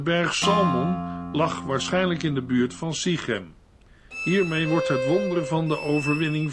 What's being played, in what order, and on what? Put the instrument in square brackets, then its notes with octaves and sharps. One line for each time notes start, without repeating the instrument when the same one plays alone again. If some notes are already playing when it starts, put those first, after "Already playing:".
[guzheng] F2 F4
[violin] E6
C5
E7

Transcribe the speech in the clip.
berg Salmon lag waarschijnlijk in de buurt van Sichem. Hiermee wordt het wonder van de overwinning